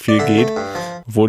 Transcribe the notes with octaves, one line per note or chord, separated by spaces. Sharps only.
D5
D3 E5
A3
G2
F3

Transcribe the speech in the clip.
viel geht. Obwohl